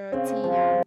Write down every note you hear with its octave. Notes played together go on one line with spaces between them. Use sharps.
C#3 C4
F3